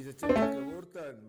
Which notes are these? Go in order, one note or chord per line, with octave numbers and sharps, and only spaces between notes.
D4
C4
A3
C#4